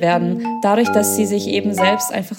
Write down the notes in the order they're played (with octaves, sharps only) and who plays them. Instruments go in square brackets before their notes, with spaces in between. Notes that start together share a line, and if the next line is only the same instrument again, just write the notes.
[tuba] A#3
[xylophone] A5
[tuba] G2 [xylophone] G#5 F6
[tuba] G2
[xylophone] F#5 B5 F6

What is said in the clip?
werden, dadurch, dass sie sich eben selbst einfach